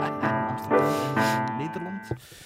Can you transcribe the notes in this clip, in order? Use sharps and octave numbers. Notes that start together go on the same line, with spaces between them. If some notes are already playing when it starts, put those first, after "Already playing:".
Already playing: A3 D4 G4
A2
A3 D4 G4 B4
A2